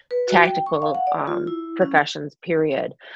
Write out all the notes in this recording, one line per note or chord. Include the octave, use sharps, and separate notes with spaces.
B4
F#4
G5
C#6
F5
F#5
D5
F4
E4
C#4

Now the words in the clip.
tactical um, professions, period.